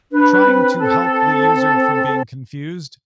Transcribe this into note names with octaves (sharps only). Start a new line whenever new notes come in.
D4 B4
C4
C4 A4
A4